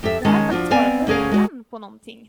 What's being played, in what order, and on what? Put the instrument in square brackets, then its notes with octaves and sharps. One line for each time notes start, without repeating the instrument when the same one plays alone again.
[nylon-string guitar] F2 G4 A4 E5
D#3 G#3 C#4 A5
F3 D4 F4 F#4
B3 C4 D5 F5 G#5
D2 C#4 G#4 A#4 F5
G#3 F#4